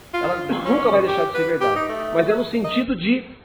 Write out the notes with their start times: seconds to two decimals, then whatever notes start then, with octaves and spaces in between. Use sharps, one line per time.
0.14 F4
0.65 C#4
1.08 G4
1.34 B4
1.61 G4
1.76 D#4
1.89 A3
2.64 D#5